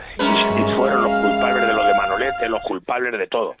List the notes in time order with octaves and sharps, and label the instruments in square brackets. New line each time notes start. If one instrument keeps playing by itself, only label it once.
[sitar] F#2 C#4 B4 [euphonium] G#3
[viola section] F5